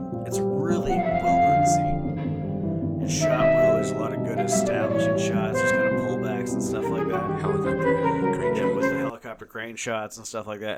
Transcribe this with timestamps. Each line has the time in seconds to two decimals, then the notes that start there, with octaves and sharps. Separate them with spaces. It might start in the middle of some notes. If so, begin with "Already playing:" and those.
Already playing: B1 C4
0.12 A#2
0.32 G3
0.50 C4
0.70 B1
0.89 F3 F#5
0.97 F5
1.04 E5
1.08 F1 F5
1.27 F2
1.47 D3
1.66 F3
1.86 F1
2.05 G#1
2.25 G#1
2.43 G2
2.63 E3
2.82 G#1
3.02 G#1
3.20 D#4 E5
3.29 D#5
3.38 B2 E5
3.60 G3
3.78 C4
3.98 D#4
4.17 B2
4.36 G3 F5
4.51 E5
4.55 B1
4.65 D5
4.74 A2
4.80 C#5
4.90 D5
4.94 E3 C#5
5.14 G3
5.33 B1
5.52 B3 C5
5.71 C2
5.91 B2
6.09 G3
6.30 B3
6.49 C2
6.68 G3
6.82 A#4
6.87 A1
6.97 G#4
7.06 G2
7.12 F#4
7.26 D#3 G4
7.45 G3 G#4
7.64 A1 C5
7.77 C5
7.84 C#4 B4
8.03 C#3 A#4
8.22 F#3 A#4
8.41 A3 B4
8.61 C#4 B4
8.81 C#3 C5